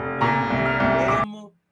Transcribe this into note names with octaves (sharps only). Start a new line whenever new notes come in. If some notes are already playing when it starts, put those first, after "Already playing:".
Already playing: F1
A#2 A#5
C2
F6
C2
A#2 D6